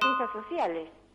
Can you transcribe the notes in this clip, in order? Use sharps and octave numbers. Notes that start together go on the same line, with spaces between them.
C6 D#6 F#6 E7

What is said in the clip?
ciencias sociales.